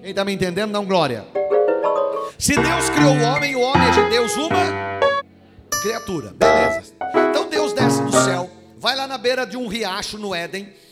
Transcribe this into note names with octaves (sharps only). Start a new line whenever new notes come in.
G4 D5 F#5
G4 G#4 A#4 C5 D5 F5
E4 B4 C5 E5
D5 D#5 A5 B5 C#6 E6
C#5 C6 D#6
A4 C#6
C2
D3
C7
F2
G#4
G2
C#5
D5
D#2 E5
F#5
E4 F#4 G#4 E5 F#5
G#4
A#2 C#3
C3 C4 D#5 D6 F6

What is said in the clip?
Quem está me entendendo, não glória. Se Deus criou o homem, o homem é de Deus uma criatura. Beleza. Então Deus desce do céu, vai lá na beira de um riacho no Éden,